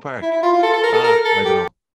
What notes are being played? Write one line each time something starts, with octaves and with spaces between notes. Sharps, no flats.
E4
E4
F4
F4
A4
A4
A#4
A4
A#4
A4
G4